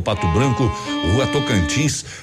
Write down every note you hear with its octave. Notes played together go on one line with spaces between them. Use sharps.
G#3
D4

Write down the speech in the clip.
Pato Branco, Rua Tocantins,